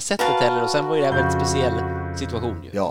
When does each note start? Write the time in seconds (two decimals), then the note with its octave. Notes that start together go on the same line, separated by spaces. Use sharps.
0.19 F#4 A#4 B4 F5 A5
1.11 F2 C#3 G6